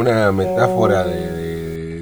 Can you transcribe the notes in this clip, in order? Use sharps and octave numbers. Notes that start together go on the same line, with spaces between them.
F#3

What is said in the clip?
una metáfora de,